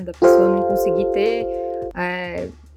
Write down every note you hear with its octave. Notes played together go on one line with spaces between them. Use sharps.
F4 G4 A4 C5 F5